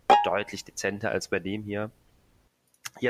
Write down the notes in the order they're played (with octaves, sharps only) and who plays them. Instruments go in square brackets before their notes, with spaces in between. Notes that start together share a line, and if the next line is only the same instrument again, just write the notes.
[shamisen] G5 G#5 A#5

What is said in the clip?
deutlich dezenter als bei dem hier. Hier